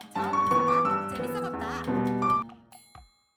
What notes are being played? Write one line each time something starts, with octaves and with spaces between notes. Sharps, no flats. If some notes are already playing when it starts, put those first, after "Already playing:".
G2 A5
C#6
E3 B3 C#6
D6
G2 E6
E3 B3
E2
B2 G3 B3
D6